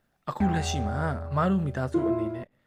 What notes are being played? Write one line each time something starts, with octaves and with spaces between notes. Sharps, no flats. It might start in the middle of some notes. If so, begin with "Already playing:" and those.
E2 G5
E4 F4